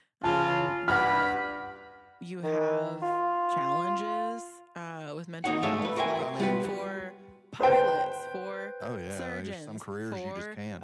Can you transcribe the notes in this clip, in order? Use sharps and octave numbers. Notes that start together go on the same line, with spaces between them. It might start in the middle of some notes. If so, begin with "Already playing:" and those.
C#3 F4 A5
G2 B4 F#5 B5 F6
D#3
F4
A#3 D#4 F#4 C#5 F#5
G#2 A3 C#5 E5 F5
A3 B4
F#4 A#4 C5 E5 G5 G#5
G3 F4 F#4 B4
B4 C5 G5